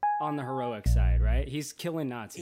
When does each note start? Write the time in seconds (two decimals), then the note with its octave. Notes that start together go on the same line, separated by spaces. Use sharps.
0.03 G#5
0.86 A#1